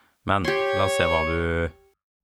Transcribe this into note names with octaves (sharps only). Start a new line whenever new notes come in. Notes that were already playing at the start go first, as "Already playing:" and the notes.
G4 C#5 C6